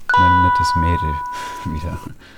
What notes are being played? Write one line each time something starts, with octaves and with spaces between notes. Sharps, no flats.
B5 F#6